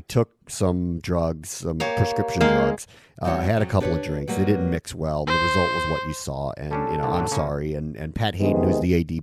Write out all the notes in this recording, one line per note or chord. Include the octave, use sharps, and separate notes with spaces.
A#3 G4 C#5
G#3 A#3 G4
G3 C4 E4 F#4 C#5
F2 F#3
D4 G4 B4 C#5
F#3 G3 A#3 B4
C5
G3 C#4 D4 A4
C2 A2 D3
A2 D3 F#3
C#3 A#3 C#4
C3 D#3 G#3 B3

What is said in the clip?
took some drugs, some prescription drugs. Uh, I had a couple of drinks. They didn't mix well, and the result was what you saw. And you know, I'm sorry. And and Pat Haden, who's the AD,